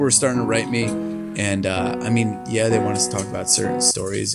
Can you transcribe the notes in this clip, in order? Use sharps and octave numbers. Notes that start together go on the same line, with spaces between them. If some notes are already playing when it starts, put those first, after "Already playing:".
Already playing: G#2
C#3 F#3
E3 G#3
F#3 B3
F#3 B3
F#3 B3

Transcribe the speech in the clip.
were starting to write me, and uh, I mean, yeah, they want us to talk about certain stories.